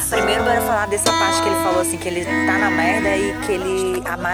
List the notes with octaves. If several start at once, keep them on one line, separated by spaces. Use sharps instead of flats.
A3 C4 F5 F#5
E4
B3 D#4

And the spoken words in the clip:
Primeiro, bora falar dessa parte que ele falou assim, que ele tá na merda e que ele